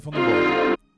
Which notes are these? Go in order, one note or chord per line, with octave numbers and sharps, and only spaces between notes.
D3 G3 C4 D#4 F4